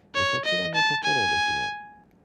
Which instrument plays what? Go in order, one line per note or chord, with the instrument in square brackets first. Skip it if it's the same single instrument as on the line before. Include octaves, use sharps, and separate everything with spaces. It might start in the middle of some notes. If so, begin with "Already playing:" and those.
[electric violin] C#5
D#5
A5
G#5